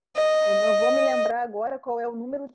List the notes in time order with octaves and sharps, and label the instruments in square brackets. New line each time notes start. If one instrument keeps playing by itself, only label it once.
[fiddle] D#5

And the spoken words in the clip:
Eu não vou me lembrar agora qual é o número.